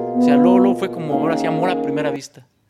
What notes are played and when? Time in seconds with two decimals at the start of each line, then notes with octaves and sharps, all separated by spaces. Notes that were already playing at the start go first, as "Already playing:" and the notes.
Already playing: B2 A#3 F4 G#4
0.15 B3
1.09 D#3 A#3 C#4 G#4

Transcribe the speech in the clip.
O sea, Lolo fue como ahora sí amor a primera vista.